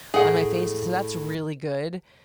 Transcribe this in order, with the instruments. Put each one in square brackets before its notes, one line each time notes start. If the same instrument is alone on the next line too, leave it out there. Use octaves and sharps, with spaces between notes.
[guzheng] A2 [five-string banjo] G#4 F#5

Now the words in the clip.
on my face. So that's really good